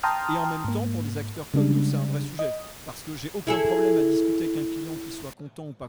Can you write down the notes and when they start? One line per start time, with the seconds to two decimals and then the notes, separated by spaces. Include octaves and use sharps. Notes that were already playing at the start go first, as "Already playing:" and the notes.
0.03 G5 A5 A#5 C6 D#6 F6
0.64 G#2 A#3
1.54 C#3 G3 G#3 D4
2.39 D#5
3.47 E4 G#4 A4